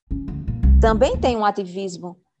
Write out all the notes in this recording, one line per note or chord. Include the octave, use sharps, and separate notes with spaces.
C#4
D2
A#2
C2
D#4
D#2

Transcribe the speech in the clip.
também tem um ativismo